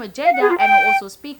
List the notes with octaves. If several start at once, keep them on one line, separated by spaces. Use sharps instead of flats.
F5
F#5
G#4
F4
G5